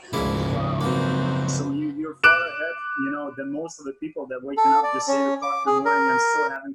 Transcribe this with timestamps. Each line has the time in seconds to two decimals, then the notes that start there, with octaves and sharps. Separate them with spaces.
0.13 G#1 D2 C#3 F3 G#3 A#3 E4
0.81 F#2 B2 A#3 C4 F#4
2.24 D6 F#6 D7 E7
4.57 A4
4.83 D5
5.08 C#4
5.42 D6
5.66 G#4
5.86 A#4